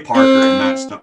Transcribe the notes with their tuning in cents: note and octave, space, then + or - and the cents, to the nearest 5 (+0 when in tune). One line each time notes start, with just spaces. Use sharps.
C4 +25